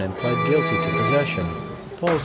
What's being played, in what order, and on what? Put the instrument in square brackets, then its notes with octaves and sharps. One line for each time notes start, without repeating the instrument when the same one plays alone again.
[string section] E3 G#4 D6 B6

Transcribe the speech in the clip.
and pled guilty to possession. Paul's